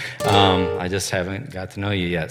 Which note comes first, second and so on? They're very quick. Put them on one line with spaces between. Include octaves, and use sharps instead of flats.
D5 G#4 A5 A#4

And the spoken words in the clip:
Um, I just haven't got to know you yet.